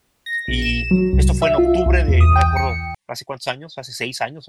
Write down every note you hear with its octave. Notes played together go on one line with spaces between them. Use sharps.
A#6
A#1
E7
F#3
C2
E5
F4
C2
E2
D#6
G5
C#7